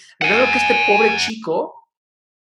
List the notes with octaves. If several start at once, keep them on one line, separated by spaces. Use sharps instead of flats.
F#5 G#5